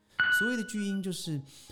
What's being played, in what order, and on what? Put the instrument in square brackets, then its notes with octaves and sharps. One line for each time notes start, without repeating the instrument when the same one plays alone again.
[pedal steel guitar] F#6